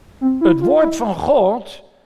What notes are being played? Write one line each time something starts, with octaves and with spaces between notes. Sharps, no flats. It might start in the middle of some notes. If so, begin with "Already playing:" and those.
C4
E4
F4
E4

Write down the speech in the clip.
Het woord van God